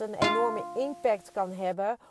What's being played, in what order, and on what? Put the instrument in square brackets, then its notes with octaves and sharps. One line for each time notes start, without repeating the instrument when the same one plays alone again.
[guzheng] F4 F5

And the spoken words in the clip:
een enorme impact kan hebben